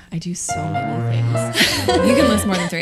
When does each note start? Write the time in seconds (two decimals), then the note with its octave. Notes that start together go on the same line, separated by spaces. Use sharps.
0.49 F5
0.55 F#2
0.64 G2
0.73 G#2 F5
0.82 A2
0.91 A#2
1.35 E5
1.77 G2
1.88 F2 B4
1.99 C5
2.06 G2 C#5
2.19 F2 D5
2.34 F2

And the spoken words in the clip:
I do so many things. You can list more than 3.